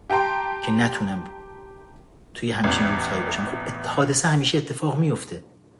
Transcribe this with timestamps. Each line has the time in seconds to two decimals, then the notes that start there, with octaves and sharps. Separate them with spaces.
0.10 G4 G5 A5 A#5 C6
2.64 A1 E2